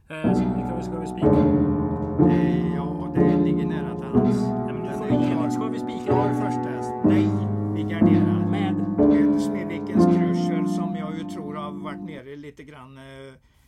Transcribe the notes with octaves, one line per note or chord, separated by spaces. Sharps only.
B1 B2 G3
F1 D#2 D3 G#3 D4
D#2 D3 F3
D#2 D3 F3 G#3 D4
C2 B2 G#3
B2 B3 D4
B2 B3 D4 G#4
G#1 G#2 G3
G#1 G2 F3
D2 D3 G#3 D4
G2 F3 C4 F4